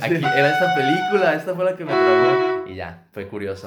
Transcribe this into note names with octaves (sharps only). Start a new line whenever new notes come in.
F#5
E4 F#4